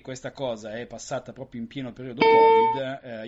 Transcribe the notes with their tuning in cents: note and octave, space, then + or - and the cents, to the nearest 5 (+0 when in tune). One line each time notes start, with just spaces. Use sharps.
A4 +40